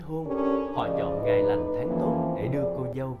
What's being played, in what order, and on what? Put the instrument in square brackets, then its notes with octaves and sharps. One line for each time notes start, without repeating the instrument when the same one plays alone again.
[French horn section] C#4 D4 G4 A4 A#4
C#3 F3 G#3 D5 D#5
A2 D#4 B4
F2 E3 F3 A#3 C#4
F2 G#4 D5